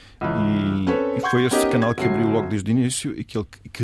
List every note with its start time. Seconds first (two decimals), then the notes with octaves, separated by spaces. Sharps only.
0.21 C#2 E3
0.86 C4 C#4 A4 B4 C#5
1.23 F#5 C6 C#6 G6 G#6
1.51 B3 C#4 D#4 G4 A#4 D#5
1.82 G#6
1.98 G1 F#3 C7